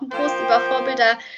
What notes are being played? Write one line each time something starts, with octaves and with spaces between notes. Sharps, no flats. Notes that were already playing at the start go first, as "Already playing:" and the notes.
F3 A#3 C5 G5